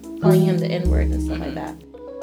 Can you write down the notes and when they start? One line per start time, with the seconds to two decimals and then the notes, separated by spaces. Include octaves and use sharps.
0.23 E3 G#3 F#4 E5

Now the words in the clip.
calling him the N word and stuff like that.